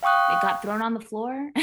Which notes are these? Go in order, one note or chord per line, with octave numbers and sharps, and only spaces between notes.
F5 G5 C#6 D#6 F#6